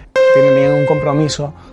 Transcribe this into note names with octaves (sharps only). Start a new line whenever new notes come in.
C5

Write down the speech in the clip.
tenían un compromiso